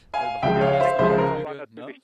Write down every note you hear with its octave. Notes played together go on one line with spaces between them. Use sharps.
F5 G#5
C#2 C#3 F3 E5 G5
C#5 F5
F5
C5 E5
C#2 C#3 F3 C5 E5
A#4